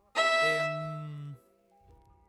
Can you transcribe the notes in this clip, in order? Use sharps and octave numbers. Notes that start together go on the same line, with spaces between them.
E5